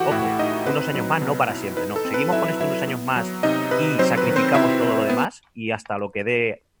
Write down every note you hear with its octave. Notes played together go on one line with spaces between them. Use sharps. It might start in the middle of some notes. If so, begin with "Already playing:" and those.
Already playing: E3 A3 F#4 G4 F#5 G5
A2 E4 E5
D#4 D#5
C4 B4
F#3
B2
E4
D#4 B4
A4
C4
B4
F#3 E4 E5
F#3 E4 E5
B3
F#3
C3 D#4 D#5
C3 B4
F#3 C4 C5
B4
D#3
C4 C5
C3 E4 E5
C4
B3